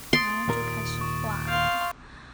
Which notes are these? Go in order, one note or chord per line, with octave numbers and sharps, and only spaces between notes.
C6 D#6 A6 D7
D#2 A#2 A#4
C#6
F5 C6 G6